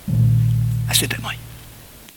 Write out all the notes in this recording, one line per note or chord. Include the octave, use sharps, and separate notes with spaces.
B1 A#2 D#3 G#3